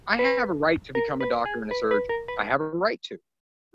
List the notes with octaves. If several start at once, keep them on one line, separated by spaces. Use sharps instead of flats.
B4
A#4
B4
G#4
B4
B4
A#4
B4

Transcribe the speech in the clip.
I have a right to become a doctor and a surgeon. I have a right to.